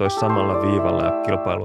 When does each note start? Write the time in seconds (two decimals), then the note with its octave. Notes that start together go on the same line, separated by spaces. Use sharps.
0.05 G4
0.17 A4
0.29 A3 E4 C5
0.54 D5
0.79 E5
1.03 E5